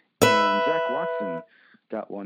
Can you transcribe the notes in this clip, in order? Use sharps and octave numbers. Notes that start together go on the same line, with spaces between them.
B4 E5